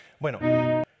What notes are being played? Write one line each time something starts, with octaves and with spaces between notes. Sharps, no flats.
B2 D#4